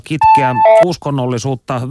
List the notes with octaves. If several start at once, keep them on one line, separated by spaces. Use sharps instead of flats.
A5
E5